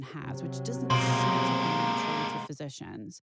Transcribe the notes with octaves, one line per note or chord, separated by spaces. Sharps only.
C3 F#3
B2 G#3 A#3 C5 C6